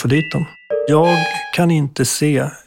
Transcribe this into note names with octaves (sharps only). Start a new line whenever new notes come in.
B6 E7 F7
A4 A#4 D5
G5 G#5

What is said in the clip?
få dit dem. Jag kan inte se